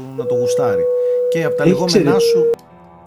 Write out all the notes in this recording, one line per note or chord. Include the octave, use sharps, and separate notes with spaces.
A#4
B4
A#4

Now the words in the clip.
να το γουστάρει. Και από τα Έχει λεγόμενά ξέρει- σου.